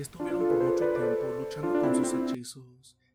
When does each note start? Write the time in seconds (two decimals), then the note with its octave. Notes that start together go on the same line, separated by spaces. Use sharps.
0.20 D4 F4
0.30 D4 F4
0.40 F4 A4
0.50 G#4 B4
0.60 A4 C5
0.81 B4 D5
0.96 D5
1.02 A4 C5
1.63 D4 F4
1.75 D4
1.83 C4 E4
2.04 C4 E4